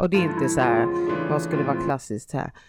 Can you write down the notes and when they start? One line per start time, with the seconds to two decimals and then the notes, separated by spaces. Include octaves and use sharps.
0.14 G2 E3 A3 F4
0.38 E4
0.61 E2 C#3 F3 G#3 F4
1.06 C#3 E3 A3 D4
1.52 A2 E3 G#3 C4 F4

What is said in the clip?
Och det är inte så här, vad skulle vara klassiskt här,